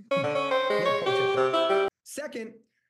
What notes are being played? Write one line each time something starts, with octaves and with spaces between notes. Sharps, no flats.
C#4
D3
C#4
C5
G#3
C#5
G4
C3
E4
G3